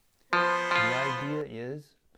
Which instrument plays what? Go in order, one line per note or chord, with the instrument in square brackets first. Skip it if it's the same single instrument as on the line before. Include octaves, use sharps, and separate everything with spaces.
[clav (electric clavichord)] F3 [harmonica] B3 C5
[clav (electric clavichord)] F3 F4